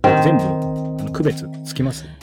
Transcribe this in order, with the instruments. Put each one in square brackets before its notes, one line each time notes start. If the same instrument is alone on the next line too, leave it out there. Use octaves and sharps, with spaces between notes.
[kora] D#3 C4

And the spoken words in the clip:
全部あの区別つきます？